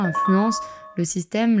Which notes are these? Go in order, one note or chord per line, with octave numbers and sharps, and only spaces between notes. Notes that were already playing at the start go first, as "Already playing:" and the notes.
D#5
C#6
D#6